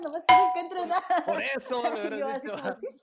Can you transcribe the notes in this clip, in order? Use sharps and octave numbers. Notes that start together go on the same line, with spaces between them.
F#5 B5